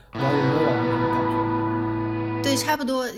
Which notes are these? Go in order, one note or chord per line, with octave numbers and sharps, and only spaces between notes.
A2 B3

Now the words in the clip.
玩人人网的那个感觉。对，差不多。